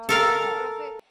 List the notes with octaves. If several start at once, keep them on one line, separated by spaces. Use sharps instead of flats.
A4 A#4 F5